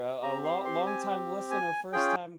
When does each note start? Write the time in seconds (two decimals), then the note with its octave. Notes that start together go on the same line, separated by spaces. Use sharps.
0.23 C4 G4 A#5
0.44 C6
0.65 C6
0.86 G#5
1.51 G#5
1.93 C#4 F4 G#4 G5